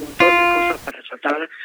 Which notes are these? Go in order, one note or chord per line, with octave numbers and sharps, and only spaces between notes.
F4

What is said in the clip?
montón de cosas para tratar